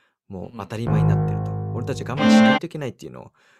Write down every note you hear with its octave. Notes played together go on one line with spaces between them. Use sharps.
G#1
A3 C4 D4